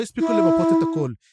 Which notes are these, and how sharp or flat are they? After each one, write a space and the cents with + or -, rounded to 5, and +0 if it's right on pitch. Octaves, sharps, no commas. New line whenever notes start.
E4 -5